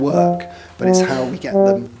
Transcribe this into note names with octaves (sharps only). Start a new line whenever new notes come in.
F3
F#3
G3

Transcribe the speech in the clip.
work, but it's how we get them